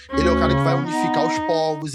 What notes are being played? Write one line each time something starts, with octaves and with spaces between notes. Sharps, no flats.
D2 C#4
C#3
B3
B3 D#4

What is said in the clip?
Ele é o cara que vai unificar os povos.